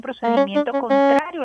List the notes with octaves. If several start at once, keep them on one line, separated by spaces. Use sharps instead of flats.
A#3
C#4
D4
C#4
C#4